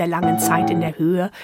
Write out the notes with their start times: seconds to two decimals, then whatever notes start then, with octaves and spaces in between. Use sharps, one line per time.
0.22 A2 F#5
0.42 E3 F#5
0.54 F#5
0.61 A2 G5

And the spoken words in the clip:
der langen Zeit in der Höhe.